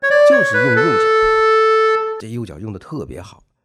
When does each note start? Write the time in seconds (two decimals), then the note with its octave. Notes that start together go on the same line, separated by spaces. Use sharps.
0.03 C#5
0.10 D5
0.32 C#5
0.54 B4
0.76 A4